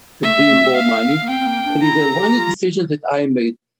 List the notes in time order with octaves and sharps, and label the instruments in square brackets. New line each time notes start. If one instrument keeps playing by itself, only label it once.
[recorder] A3 [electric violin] E5
[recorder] A3
[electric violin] F5
[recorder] A#3
[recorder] C4 [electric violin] G5
[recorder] C4
A#3
D4
[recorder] E4 [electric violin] A#5
[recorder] A4
G4
F4